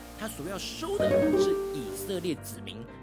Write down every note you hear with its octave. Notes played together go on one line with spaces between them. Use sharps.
D#5
C#5
D#4
G4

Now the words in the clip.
他所要收的是以色列子民